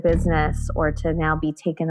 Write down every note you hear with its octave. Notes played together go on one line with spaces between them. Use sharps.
D1 G1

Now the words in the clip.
business or to now be taken